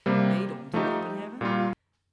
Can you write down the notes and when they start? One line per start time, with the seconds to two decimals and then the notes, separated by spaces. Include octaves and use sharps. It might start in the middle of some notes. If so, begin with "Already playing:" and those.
0.06 C3 G3 A#3
0.73 F3 A3 D#4 G4
1.41 A#2 G3 A#3 F4